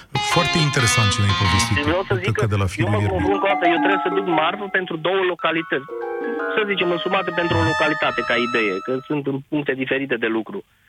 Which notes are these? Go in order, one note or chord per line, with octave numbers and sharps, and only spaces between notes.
G#4
F4
B3
F3
A#2
D#5
E4
D4
D6
F#5
F5
D4
E6
G4
F#5
E6 F#6
C#6
F4 A#4 B4
G#4 G5 G#5 C#6 G6
C#4 D4 A#4 G#6
E5 G#5 C6 D#6 F6 F#6
D#5
A5
E6